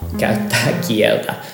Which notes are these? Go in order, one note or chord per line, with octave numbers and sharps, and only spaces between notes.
E2
G#3
A#2
F3